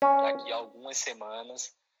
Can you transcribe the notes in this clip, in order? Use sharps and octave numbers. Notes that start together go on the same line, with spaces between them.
C#4